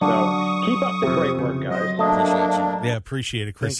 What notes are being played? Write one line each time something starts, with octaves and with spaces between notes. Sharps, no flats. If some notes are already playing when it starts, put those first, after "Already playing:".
D3 F#3 D4 A4 F5 C#6 D#6
F2 C3
C#3
F#3 C5 D#5
A3 A#3 D4 D#5